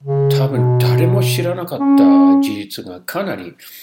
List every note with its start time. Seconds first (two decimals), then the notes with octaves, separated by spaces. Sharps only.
0.03 C#3
0.47 B2
1.79 C#4